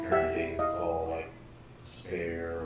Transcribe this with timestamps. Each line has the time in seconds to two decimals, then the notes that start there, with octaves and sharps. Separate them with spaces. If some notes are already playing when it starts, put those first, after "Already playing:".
Already playing: E4
0.12 G4 E5 F#5
0.36 E4
0.59 E4 D#5 F5
0.83 E4